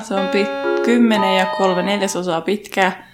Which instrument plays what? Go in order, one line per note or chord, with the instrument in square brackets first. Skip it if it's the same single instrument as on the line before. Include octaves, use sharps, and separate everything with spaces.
[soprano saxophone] C#4
[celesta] F4 G#4 F6
[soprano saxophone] D#5 [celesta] A5 B5 D#6